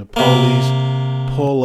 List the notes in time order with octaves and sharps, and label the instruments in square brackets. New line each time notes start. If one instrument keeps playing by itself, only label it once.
[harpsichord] C3 A#3